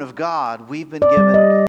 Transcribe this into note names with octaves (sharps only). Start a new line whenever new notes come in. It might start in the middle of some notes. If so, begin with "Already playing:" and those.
D5
G3
D#5